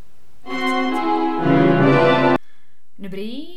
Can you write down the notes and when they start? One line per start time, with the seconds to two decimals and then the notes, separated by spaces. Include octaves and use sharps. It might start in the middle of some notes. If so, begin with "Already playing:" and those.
0.47 C4 F#4 C6
0.88 E4 G#4
1.42 C#3 E3 G3 F4
1.83 C4 F4 B4 D5 E5 A5